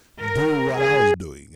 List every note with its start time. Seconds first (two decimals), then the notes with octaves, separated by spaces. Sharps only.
0.22 A#4
0.78 G#4